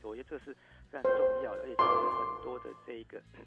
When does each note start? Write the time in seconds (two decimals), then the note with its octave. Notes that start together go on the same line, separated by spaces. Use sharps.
1.05 C5
1.79 C6 D6